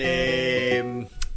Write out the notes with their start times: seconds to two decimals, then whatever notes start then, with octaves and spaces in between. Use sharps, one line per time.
0.04 F3
0.27 E3
0.57 C5
0.71 F#4